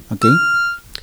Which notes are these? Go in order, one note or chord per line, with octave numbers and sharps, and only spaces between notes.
F6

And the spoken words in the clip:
Ok.